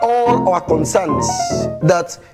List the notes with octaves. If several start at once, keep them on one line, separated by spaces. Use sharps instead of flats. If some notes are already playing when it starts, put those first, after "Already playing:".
Already playing: F5
C2 C3 F3 A3 A#5
E2 B2 F#3 A3
E2 B2 F#3 A3 C6
A#5
F#5
F5
E2 B2 F#3 A3 E5
D#5
C5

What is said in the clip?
all our concerns that